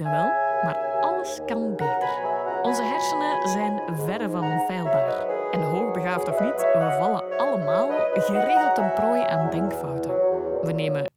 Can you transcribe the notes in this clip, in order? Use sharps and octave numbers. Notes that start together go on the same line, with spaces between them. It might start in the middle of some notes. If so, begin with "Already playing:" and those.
C#3 E5 G#5
C#3
D#2
C#3
D#2
D#2
D#2
C#3
F#3 F#5 A#5
B2 G#5 B5
F#3 E5 G#5
C#2 F#5 A#5
F#3 G#5 B5
B2
F#3
C#2
G#2
G#2
G#2
G#2
G#2 F#5 A#5
G#2
F#3 C#5 E5
G#2 B4 D#5
D#3 G#4 B4
D#3
F#3
E2
F#3 G#4 B4
E5
F#3 B4 D#5
F#3 C#5 E5
F#3 D#5 F#5
F#3
G#2
C#5 E5
G#2
C#5 E5
F#3
F#3 B4 D#5
G#2 B4 D#5
G#2 D#5 F#5
F#3 F#5 A#5
E2 E5 G#5
F#3
F#3
E2
E2
E2
F#3
E2
A#2
F#3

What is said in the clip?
en wel, maar alles kan beter. Onze hersenen zijn verre van onfeilbaar. En hoogbegaafd of niet, we vallen allemaal geregeld een prooi aan denkfouten. We nemen